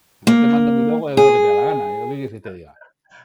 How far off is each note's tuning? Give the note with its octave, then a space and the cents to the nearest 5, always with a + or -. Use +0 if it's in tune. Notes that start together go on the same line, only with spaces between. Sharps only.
A#3 +5
G#4 -5